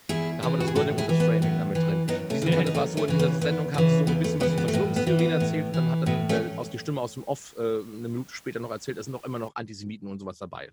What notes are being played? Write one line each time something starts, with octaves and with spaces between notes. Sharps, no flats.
E2 E4 G#4
C#3 E3
F#4
G#4
A2 F#4 A4
E4 G#4
E3
B3
A2 B3
E3
F#2 B3 D#4
A3 C#4
C#3 E3
B3
D#4
F#2 A3 C#4
A3 C#4
C#3 E3
B3
E2 B3
C#3 E3
E2 B3
A3
C#3 E3 B3
B3
A3
A2 B3
B3
E3
B3
A2
E3
A2 B3
A3 C#4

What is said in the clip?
Da haben wir das Wording und das Framing damit drin. In diesem Fall war es so, in dieser Sendung haben sie so, so ein bisschen was zu Verschwörungstheorien erzählt und dann hat dann der, aus die Stimme aus dem Off äh, eine Minute später noch erzählt, es sind noch immer noch Antisemiten und sowas dabei.